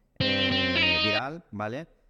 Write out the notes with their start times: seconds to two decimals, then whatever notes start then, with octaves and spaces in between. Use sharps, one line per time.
0.21 C4
0.51 C4
0.75 E4
0.82 D#4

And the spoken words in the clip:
eh, viral, ¿vale?